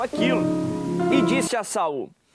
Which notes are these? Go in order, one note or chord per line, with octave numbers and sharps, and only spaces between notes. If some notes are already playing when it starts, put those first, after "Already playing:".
D4
F3 D#4
C#3
C#3
F3
F4
F3 E4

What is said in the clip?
aquilo. E disse a Saul: